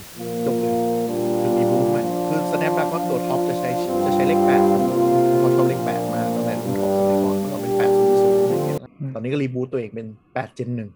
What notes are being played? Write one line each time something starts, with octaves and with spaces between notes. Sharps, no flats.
A#2 F3 A#3 F4
A#2 G3 D4 F4
F3 D4 F4
F3 D4 F4
G2 G3 C4 F4
C3 A#3 F4
A#2 F3 A#3 D4 F4
G2 G3 D4
A#2 G3 D4 G4
D3 F3 C4 F4